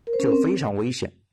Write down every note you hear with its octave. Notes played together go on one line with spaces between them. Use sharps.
A#4
C5
C#4
A#4
C4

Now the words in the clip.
就非常危险。